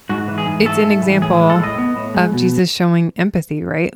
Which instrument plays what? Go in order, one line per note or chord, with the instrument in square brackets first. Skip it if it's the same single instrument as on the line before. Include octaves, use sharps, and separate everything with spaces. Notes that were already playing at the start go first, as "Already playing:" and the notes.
[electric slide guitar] G#2 F#4
E3
G#4
G#2
A3 A4
G#2
E3
A2 G#4
G#3
A4
A2 D#5
B3
A2
G#3
B2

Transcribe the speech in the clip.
it's an example of Jesus showing empathy, right?